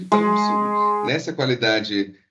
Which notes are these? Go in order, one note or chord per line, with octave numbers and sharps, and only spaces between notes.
G#3